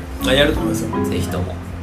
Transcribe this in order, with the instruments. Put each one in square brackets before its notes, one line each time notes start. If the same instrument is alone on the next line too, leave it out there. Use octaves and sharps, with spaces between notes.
[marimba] G2 G3 C#4
F2 C#3 F3 A#3 E4
G2 G3 C4 F4 G#4
F3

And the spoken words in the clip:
あやると思いますよ。ぜひとも。